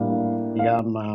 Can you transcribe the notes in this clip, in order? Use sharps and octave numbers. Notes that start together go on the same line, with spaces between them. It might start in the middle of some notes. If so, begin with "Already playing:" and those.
Already playing: A2 G3 A#3 D4 F5
F5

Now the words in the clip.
diguem,